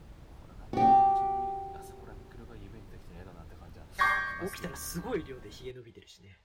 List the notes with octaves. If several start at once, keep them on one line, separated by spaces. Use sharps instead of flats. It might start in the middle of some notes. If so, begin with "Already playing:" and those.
F#4 G4
C#6 D6 G6 G#6 A#6 C7